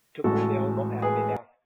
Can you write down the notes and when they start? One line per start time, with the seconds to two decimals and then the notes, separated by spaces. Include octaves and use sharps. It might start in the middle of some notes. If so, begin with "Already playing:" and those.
0.24 A1 A2 G#3 F#4 A4
1.02 G#4 B4